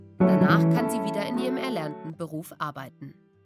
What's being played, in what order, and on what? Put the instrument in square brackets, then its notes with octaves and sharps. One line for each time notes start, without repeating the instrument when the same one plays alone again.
[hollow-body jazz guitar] F#3 [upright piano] A3 C#4 E4 A4
[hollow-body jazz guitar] F#3
E3
[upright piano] A3 C#4 E4 A4
F#3 A3 F#4 A4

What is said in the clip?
Danach kann sie wieder in ihrem erlernten Beruf arbeiten.